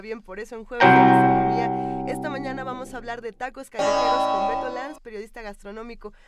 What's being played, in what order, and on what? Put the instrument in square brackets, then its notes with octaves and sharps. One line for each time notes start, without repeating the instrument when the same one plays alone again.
[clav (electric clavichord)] C2 F#3 G5 A#5
[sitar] A2 C#4 [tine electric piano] D5 D#5 G5